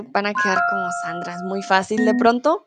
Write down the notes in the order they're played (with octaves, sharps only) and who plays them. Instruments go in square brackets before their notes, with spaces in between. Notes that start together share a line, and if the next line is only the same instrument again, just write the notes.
[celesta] C6 F#6 G#6
[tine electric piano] F5 E6 [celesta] F6
[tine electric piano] B3 [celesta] A#6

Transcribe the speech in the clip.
van a quedar como Sandra, es muy fácil de pronto,